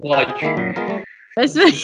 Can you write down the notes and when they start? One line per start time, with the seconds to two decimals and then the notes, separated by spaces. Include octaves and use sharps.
0.13 B4 C5 D#5 F5 G#5
0.27 G#4 G5
0.42 D#3 G#3 A#3 E4
0.57 F#2 A#2 F#3
0.76 G#3 B3 F4 A#4
0.88 G3 A3